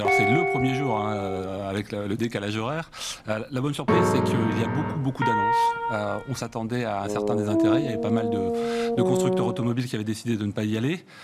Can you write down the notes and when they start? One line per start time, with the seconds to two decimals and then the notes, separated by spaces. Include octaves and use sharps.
0.05 G4 F5 F#5 C#7
3.88 E1 G#2 F#3 A4 C#6
5.22 A#4
7.04 G#2
7.50 E4
7.83 A#3
8.97 F#3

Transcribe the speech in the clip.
Alors c'est le premier jour hein, euh, avec le décalage horaire. Euh, la bonne surprise, c'est qu'il y a beaucoup, beaucoup d'annonces. Euh, on s'attendait à un certain désintérêt. Il y avait pas mal de, constructeurs automobiles qui avaient décidé de ne pas y aller.